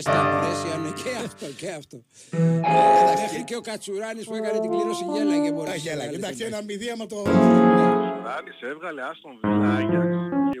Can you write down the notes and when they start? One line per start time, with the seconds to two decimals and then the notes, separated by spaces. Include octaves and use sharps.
0.06 G2 D3 D5 D#5 A5 D6
2.33 E3
2.64 G#4 C5 D5 E5 F5 G#5
4.28 A3
4.69 F4
5.09 D4
7.26 F3 F#3 A#3 C#4 E4 G#4 A4
9.44 G#2
9.68 E4
9.89 F3
10.32 C#4